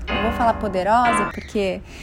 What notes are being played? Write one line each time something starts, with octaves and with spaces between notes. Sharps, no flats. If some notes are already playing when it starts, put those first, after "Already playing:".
E2 G2 G#3 F4 G#4 F#5
F2 D3 A#3 B3 E4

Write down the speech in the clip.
Não vou falar poderosa, porque